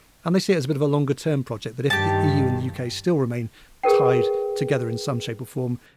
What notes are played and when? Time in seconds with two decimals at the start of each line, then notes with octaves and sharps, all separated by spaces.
1.90 G2 D#3 G4 A5
3.83 G#4 A#4 B4 G5